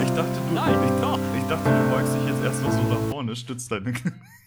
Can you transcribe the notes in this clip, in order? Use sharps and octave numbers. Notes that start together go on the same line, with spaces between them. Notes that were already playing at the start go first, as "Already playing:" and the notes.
Already playing: C3 G3 C4 F4
G2 G3 C4 G4
C3 A3 D4
A1 A2 A3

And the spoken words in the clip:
ich dachte, du, Nein, ich, doch. ich dachte, du beugst dich jetzt erst noch so nach vorne, stützt deine,